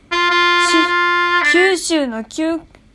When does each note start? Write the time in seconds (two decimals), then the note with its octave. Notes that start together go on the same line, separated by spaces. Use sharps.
0.12 F4
0.31 F4
0.67 F4
0.87 F4
1.42 D4
1.54 D4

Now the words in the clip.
しゅ、九州の究、